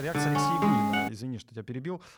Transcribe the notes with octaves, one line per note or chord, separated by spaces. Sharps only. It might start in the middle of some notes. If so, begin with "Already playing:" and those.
D3
C#4
G#3
F#5